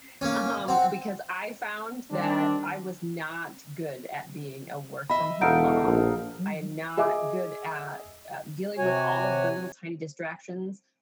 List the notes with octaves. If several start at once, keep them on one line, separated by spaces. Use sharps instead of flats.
A#3 C#4
C4 F#5
D#3 G3 C4 D4
D#5 E5 B5
E1 D#4 A4 F5 F#5 D7
A#1
G#4 D#5 E5 G#5 D6
C3 F#4 C#5 G#5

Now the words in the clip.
Um, because I found that I was not good at being a work from home mom. I am not good at uh, dealing with all of the little tiny distractions